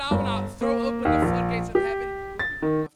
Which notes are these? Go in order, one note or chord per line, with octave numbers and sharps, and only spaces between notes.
G1
A#3
D#2
A#1
G4
A6
D#3